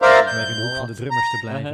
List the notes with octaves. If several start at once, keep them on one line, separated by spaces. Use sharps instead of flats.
A#4 C5 D5 E5 F5 A#5
G6
A#5